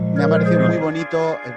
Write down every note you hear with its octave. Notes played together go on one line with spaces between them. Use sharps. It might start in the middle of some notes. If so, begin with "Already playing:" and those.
Already playing: A#2 F3 G#3
A#4 C#5
G#4 C5